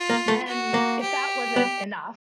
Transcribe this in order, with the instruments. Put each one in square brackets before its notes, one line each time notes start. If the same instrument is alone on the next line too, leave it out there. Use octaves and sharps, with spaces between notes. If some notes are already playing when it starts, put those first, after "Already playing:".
Already playing: [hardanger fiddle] F4
[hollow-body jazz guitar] A#3
A3
[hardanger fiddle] F#4
[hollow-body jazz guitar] A#3
[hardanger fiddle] G4
[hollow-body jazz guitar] B3